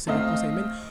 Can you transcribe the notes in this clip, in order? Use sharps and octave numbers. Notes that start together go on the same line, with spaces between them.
A3 C4 D#5 F5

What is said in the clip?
ces réponses, Aymen.